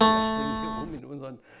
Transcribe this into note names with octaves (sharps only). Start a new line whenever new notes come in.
A3